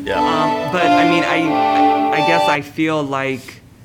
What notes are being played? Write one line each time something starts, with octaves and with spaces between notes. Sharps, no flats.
B3 D4 A4 E5 A5
D4 F4 C5 F5
A3 D4 G4
G4 D5 A5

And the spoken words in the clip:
Yeah. Um, but I mean, I, I- I guess I feel like